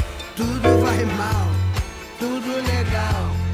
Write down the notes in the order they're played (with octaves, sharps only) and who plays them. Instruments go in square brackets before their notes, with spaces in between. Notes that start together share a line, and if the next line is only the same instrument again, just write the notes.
[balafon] E4 G4 A#4 B4 D#5 F5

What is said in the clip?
Tudo vai mal, tudo legal.